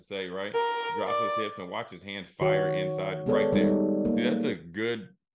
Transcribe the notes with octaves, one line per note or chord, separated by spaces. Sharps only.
A#4
D5
D#3 F#4 C#5
G#3 B3 G#4 A4 C#5 D5
G3 G#3 D#4
A#3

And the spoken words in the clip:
say, right? Drops his hips and watch his hands fire inside right there. See, that's a good